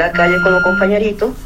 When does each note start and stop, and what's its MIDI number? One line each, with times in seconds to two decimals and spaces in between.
0.13 0.63 53
0.13 0.86 89
0.66 1.11 55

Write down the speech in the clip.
la calle con los compañeritos